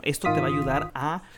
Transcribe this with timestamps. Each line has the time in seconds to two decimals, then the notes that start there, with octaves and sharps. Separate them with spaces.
0.25 G#1 D#3 F4 D#6 B6